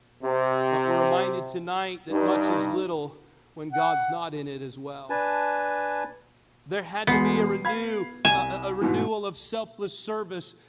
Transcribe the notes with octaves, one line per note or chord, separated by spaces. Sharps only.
C3
G2 D#4
F#5
D4 B4 G#5 A5
E1 G#3 B3 C7
F5 B5 G#6
C2 G#5 E7
G#2 B2 E3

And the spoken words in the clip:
But we're reminded tonight that much is little when God's not in it as well. There had to be a, renew, a, a, renewal of selfless service.